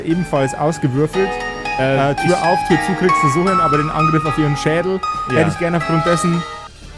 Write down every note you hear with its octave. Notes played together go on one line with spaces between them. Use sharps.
G5
G#5
B3 D#4 G#4 A#5
A#5
G#5
G5
G#5
A#3 D#4 G4 A#5
C#6
E6
D#6
D#6
C#4 G4
D#6
G#5
G5
C#4 G#4 E5
D#5
A#4